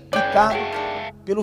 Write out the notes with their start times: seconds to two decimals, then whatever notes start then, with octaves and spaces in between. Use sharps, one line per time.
0.13 C#3 G#4 B4 C#5 D5 G5
0.51 F#3 F#4 G#4 E5 F5 G5 A5
0.72 D#3 G3 D4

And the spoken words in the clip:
picado pelo